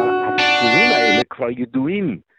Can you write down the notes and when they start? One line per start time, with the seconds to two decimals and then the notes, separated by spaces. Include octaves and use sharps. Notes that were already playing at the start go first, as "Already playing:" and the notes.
Already playing: F#4
0.40 D4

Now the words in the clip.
הסיפורים האלה כבר ידועים